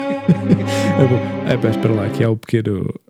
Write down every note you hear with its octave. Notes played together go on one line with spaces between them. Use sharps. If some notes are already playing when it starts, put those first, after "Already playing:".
Already playing: C#4
G#2 G3 C4
C#4
C#3 G3 C4
E4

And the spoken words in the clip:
é bom. É, pá, espera lá, aqui há o pequeno.